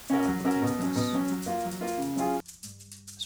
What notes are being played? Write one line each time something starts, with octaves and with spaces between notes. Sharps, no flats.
C#4 F#4 A#4
F#3
C#4 F#4 A#4
B2
F#3 C#4
B2
F#3 C#4
F#3
A#3 F4
F#3
A#3 F4
C#3
F#3 C#4 F4 G#4